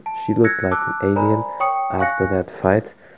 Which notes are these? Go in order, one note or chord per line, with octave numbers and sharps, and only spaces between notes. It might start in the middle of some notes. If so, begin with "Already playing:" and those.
A5
E6 F#6 G#6 A#6 C#7
A5 D6 E6 F#6
A#4 C5 D5 G#5 A#5 B5
C#5 G5 C#6 D#6 C#7
F5 G#5 C#6 F#6 A#6 C#7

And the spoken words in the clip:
She looked like an alien after that fight.